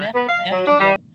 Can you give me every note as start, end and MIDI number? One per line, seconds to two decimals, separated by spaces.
0.14 0.26 59
0.28 0.43 77
0.51 0.65 54
0.67 0.77 62
0.79 0.93 55